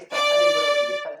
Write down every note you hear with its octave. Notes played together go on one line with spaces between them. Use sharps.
D5